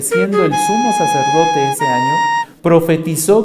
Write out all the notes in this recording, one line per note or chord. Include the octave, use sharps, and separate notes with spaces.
A#4
G#4
G#5
A#5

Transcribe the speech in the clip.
siendo el sumo sacerdote ese año, profetizó